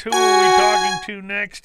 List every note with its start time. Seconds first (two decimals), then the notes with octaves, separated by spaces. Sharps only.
0.12 F#4 G#5